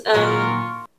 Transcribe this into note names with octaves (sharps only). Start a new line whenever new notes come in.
A#2 D#3 F#3 F4 A#4 C#6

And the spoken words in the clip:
Ähm,